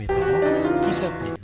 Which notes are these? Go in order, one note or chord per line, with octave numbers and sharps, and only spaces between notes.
E2 G4
F#4
G4
D4
C#3 E3 D#4
F4
E2 F#4
E3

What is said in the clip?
mes parents, qui s'appelait